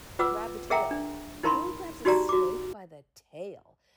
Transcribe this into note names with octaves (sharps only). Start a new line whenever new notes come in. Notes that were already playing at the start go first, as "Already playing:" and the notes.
F4 B4 F#5 D6 E6
G#4 A#4 E5 F#5 G5 A#5
D4
D#4 E4 A#4 F5 B5 C6
D#4 F#4 G4 D5 A#5
F#4 D6